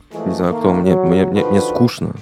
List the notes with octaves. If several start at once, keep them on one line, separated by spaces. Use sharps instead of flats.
E3 F3 G#3 A3
D#3 A3 A#3
F#3
D3 D#3 F3 D4 F#4 B4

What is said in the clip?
не знаю кто, мне, мне, мне, мне скучно.